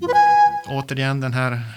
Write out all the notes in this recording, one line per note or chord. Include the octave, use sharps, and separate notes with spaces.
F4
B4
G#5